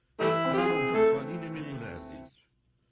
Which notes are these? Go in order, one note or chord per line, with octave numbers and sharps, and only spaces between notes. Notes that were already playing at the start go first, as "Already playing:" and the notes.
E3 G3 A3 E4
C4
G4
F4 G#4
C4
A3 A4